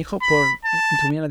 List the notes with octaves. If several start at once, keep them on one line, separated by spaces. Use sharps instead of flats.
B5
A5